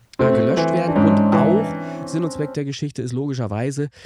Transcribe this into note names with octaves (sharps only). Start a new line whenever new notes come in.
A3 C4
E3
D4
G#2 C#4
E3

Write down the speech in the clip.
äh, gelöscht werden. Und auch Sinn und Zweck der Geschichte ist logischerweise,